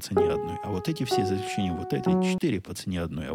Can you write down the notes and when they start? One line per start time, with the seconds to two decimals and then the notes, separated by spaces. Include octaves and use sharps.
0.17 G#4
1.11 F#4
2.06 F#3